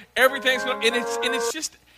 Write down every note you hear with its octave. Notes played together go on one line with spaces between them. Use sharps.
G#3 B4
C#4 C5
A#3 C5
C#5
B4
A#3 C5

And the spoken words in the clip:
everything's going. And it's and it's just